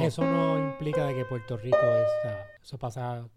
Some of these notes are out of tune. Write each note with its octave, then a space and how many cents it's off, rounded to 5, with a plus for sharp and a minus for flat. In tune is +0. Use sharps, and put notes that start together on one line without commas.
C#4 -35
C5 -30
D#5 -40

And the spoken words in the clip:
eso no implica de que Puerto Rico es... o sea, eso pasa...